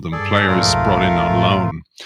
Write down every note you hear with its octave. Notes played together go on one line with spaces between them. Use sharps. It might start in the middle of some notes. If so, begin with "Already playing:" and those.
G2 G#4 A4 D5
B1 F2 G#2 A3 F4 A#4
A1 C3